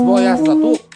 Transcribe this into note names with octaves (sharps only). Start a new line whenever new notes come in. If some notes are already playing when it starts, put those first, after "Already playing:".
Already playing: B3
D#4